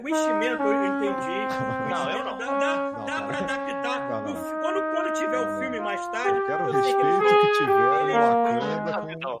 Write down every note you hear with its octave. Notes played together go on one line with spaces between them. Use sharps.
D#4
C#4
C4
C#4
C#4
D#4
F4
G4
G4
G#4
G4
A#3
G#3